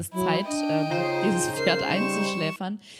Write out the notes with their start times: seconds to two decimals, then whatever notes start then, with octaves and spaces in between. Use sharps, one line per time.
0.13 F#3 E4
0.48 D4 D#5 G5
0.90 C#3 D#4 F4 C5
1.57 A#4 C7
1.91 G3 C#6 E7